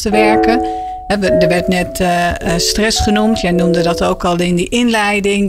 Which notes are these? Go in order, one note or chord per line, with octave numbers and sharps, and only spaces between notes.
E4 A4 C#5 F#5
F#4 C#5 D#5
E5
F#4 A4 C#5
F#5
E5
D#4 F#4 B4 E5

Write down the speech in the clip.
te werken. Er werd net uh, stress genoemd. Jij noemde dat ook al in die inleiding.